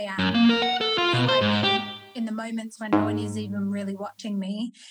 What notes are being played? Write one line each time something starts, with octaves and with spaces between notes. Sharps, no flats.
F#2
A#3
A#4
F#5
A4
F4
B2
C5
G#2
G4
G#2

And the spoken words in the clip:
am, who I be in the moments when no one is even really watching me,